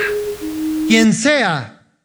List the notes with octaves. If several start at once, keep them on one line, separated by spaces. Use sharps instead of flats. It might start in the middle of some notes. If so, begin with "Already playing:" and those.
Already playing: G#4
D#4